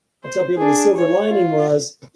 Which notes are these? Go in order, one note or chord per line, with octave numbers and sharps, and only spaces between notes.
C5
D4 G#4
C#5
F4